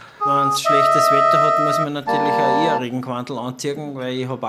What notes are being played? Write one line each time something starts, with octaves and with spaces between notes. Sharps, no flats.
G#4
D#5 E5
G3 A#3 A5